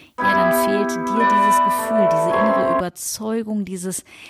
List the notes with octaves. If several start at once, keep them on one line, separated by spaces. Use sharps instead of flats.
B3 E4 G4
B4 D5
A3
F#2 C4 C#5 C6